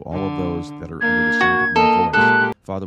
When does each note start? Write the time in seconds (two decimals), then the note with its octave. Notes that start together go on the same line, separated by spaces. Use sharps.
0.12 D3
1.01 A#3 D4 G#6
1.41 F#4
1.76 A#3 A4 D#5
2.13 A#2 G#3 G4 A4 F#6